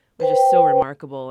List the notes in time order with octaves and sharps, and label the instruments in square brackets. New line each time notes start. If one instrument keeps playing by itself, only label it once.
[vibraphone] B4 C5 G5